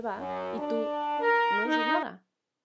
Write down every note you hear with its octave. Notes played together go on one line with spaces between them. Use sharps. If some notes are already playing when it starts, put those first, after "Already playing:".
F#2
D4
A#4
D#4